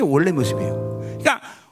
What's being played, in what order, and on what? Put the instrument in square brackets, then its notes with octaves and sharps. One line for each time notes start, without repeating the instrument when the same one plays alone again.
[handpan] F4 B4
[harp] E1 A2 D#7 [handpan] D4 G4 C5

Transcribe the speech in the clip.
원래 모습이에요. 그러니까